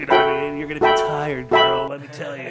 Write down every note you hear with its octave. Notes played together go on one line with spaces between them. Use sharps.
F#4 A4 E5 G5 B5
F#4 A4 E5 G5 B5
F#4 A4 E5 G5 B5